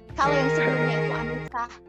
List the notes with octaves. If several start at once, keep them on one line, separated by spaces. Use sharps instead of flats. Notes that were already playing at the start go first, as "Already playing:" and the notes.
D#3 G#4 A#4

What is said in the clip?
Kalau yang sebelumnya itu Anissa,